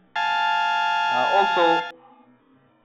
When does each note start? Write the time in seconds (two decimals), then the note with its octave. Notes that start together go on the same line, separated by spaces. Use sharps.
0.16 F5 G#5 A5